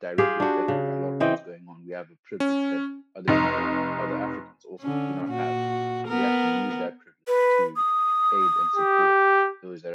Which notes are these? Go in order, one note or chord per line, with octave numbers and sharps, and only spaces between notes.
F4 G4 G#4
D4 F#4
C#3
E3 C4 D#5 G5
C#4
F1 D#4
D3 C#4
A#2 F#4
B3 A#4
B4
D#6
G4